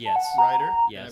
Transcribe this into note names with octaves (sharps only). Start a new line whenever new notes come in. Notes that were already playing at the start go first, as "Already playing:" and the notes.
A5
F#5
A#5
A#5